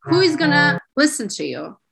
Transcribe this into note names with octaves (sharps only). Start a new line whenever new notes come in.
A#2 C#3
C#3 F3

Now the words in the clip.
Who is gonna listen to you?